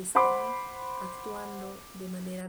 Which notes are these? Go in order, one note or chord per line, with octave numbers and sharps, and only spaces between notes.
C5 F#5 B5 C6 D6